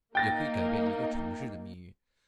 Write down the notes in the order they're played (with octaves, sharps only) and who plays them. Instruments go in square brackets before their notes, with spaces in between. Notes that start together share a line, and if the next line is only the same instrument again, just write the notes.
[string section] A#3 D#4 [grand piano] G5 A6 A#6